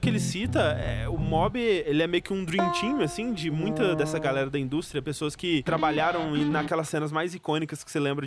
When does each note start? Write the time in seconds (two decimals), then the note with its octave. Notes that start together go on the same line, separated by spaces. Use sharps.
0.03 C3 F3 A3
0.44 F#2 B2
0.82 D#1 A#2
1.17 F1 B2 D3 G3
2.59 F4
3.48 D#3
5.67 E2 D#3
5.79 D#4
5.97 B1 F5
6.37 C4 D4
6.52 E3 D4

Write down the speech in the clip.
que ele cita, é, o Mob, ele é meio que um dream team, assim, de muita dessa galera da indústria, pessoas que trabalharam naquelas cenas mais icônicas que você lembra